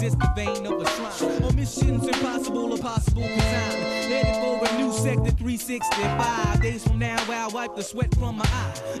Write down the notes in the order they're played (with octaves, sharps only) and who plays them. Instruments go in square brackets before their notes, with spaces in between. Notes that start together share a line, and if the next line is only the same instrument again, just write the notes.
[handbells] F#5 C6 D6 F#6
A#4 C5 G#5 D6
E4 F#4 D5
D#5 C#6 F6
C#4 D#4 F4 A#4 B4 E5
[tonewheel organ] C4 C#4 F4
[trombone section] A3 [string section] C5 E5 C7
[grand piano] A5
C#2
A#5
F4
B6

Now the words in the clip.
It's the vein of a shrine. On missions impossible or possible, cause I'm headed for a new sector 365. Days from now, I'll wipe the sweat from my eye.